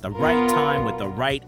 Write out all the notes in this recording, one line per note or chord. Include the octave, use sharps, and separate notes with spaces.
B3 F4 A#4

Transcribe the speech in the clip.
the right time with the right